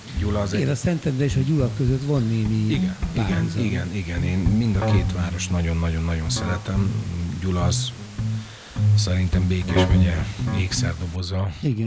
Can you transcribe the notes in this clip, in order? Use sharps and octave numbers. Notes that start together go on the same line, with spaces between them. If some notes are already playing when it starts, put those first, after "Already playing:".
E2
F#2
G#2
C#3
E3
E3
F#3
E3
F#3
E3
C#3
A2
G#2
A2
G#2
E2
F#2
B2
A2
G#2
A2
B2
A2
G#2
F#2
F#2
E2
F#2
F#2
G#2
B2
A2
A2
B2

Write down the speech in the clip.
Gyula az Én egy... a Szentendre és a Gyula között van némi Igen, igen, igen, igen. Én mind a két város nagyon-nagyon-nagyon szeretem. Gyula az szerintem Békés megye ékszerdoboza, igen.